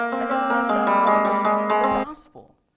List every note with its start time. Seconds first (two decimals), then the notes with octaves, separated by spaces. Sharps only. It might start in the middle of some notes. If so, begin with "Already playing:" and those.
Already playing: A#3
0.12 C4
0.31 C4
0.50 A#3
0.69 G#3
0.87 G3
1.07 G#3
1.25 G3
1.45 G#3
1.70 G#3
1.84 C4